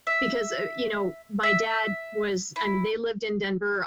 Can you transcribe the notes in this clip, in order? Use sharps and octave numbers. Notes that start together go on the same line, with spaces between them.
E5
E5
E4